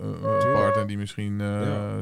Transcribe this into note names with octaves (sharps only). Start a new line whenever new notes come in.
C#5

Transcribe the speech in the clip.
een partner die misschien Ja.